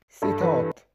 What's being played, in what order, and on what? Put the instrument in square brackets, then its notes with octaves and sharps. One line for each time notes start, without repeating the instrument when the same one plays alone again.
[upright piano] G2 [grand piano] A4
[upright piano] E3 [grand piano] B4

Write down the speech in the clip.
Citat.